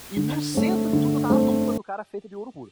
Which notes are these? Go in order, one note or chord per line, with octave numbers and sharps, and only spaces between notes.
D3
A3 C4
D3
A3 C4